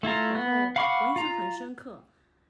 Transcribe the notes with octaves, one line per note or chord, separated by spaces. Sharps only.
A3 E4 F4 A#5
B3
F5 F#5 B5 C#6 D6
F4 A#5